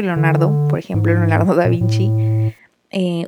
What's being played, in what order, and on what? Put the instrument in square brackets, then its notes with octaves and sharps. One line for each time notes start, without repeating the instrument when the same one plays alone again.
[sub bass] D3
G#2
A#2
A2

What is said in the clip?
Leonardo, por ejemplo, Leonardo da Vinci, eh,